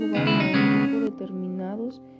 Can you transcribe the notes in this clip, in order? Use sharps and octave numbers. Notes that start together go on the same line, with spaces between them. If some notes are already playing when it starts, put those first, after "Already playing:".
Already playing: D#4
D#2 C#3 G#3 B3
E4
D#4
D#2 C#3 G#3 B3 C#4